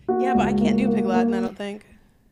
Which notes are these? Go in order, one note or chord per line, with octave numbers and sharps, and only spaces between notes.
A#3 F#4
C#2
A#3
A#3
A#3